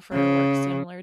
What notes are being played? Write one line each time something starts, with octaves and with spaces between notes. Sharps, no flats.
C#3